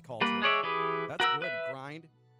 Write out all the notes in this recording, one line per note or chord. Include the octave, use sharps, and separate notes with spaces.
G3 A#3 B4
G#3 G#4 C#5 D5 E5
E3 G4 G#4 B4
F#4 A#4 F#5 E6
B4 E5